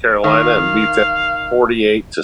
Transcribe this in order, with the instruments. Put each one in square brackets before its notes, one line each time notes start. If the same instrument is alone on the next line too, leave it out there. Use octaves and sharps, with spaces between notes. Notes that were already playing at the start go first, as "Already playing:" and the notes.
[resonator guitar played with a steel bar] D#3 [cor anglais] F5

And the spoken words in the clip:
Carolina and beat them 48 to